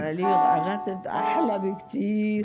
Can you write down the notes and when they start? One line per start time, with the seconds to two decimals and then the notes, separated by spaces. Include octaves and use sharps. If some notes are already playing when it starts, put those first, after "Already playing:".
0.22 B3 D4 F#4
1.13 G#3 B3 D4 A4 E5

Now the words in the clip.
بليغ اخذت أحلى بكتير.